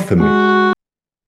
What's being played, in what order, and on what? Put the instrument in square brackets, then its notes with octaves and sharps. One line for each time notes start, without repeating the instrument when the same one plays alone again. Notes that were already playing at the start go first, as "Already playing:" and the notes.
[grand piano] G#3 [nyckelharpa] F#4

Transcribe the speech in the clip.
für mich.